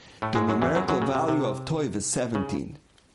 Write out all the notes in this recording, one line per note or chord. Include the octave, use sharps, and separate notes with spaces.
A2 A3
G#2 G#3
F#2 F#3
E2 E3
F#2 F#3
F#2 F#3
C#3
C3
C3
C#3